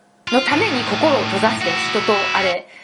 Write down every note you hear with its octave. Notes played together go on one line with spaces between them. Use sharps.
F4
A2 D#3
E4 F#4
C#4 F#4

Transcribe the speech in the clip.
のために心を閉ざして人とあれ、